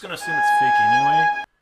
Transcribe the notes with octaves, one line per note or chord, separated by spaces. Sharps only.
G#5